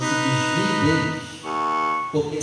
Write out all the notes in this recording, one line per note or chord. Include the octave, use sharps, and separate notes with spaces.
D#4 B4
D#2 C#6